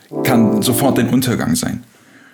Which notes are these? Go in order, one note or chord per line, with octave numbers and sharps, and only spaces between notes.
D3 A3 C4 E4 G4
G3 D4 F4